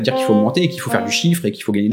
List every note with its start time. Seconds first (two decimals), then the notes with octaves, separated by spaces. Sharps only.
0.11 C4
0.89 A#3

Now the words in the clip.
dire qu'il faut augmenter et qu'il faut faire du chiffre et qu'il faut gagner de